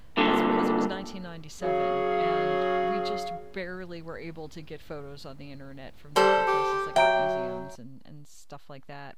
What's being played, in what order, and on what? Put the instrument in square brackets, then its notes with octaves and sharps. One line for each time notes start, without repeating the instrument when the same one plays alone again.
[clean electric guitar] G2 A#2 D3
[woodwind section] C#3 F#3 F#4 G#4 F5
[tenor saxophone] G3 [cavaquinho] A4 C5
[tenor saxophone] G4
[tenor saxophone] F#3 [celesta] E5 A#5 D7 [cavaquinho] G5